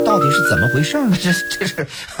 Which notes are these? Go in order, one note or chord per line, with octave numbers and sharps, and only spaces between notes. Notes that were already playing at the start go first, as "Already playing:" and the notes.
Already playing: D4 F4 A#4 D5
D#6
E6
F6
F#6
G6
G#6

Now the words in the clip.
到底是怎么回事呢？这这是